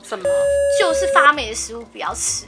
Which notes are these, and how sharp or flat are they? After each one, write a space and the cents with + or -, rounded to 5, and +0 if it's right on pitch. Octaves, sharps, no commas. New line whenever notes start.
C#5 +30
C#5 -20